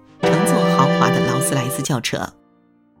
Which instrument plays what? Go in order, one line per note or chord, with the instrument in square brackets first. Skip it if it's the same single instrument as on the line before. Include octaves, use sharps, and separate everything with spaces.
[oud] E3 G3 [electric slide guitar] F3 F#5 A#5 [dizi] G4 [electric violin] D5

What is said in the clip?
乘坐豪华的劳斯莱斯轿车。